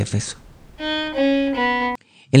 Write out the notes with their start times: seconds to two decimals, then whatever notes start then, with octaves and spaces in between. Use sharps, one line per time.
0.80 D#4
1.15 C#4
1.55 B3